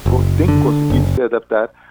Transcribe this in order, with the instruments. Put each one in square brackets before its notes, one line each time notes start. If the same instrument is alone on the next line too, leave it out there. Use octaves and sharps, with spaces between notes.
[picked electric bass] F#1
D3
F#1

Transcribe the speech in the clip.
co tem conseguido se adaptar